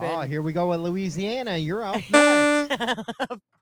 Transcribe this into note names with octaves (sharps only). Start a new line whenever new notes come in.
D4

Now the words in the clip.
been oh, here we go with Louisiana. You're out next. the